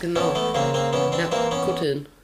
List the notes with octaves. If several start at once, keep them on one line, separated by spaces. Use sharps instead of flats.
E3 B3 C#4
A3 B3
C#3 A#3 C4
A#3 C4
E3 B3 C#4
C4 D4
E3 A#3 C4
B3 C#4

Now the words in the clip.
Genau. Ja, Kutteln.